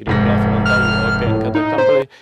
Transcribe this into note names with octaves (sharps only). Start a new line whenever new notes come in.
F1 G#2 A#6
F6
A2
D#4
C5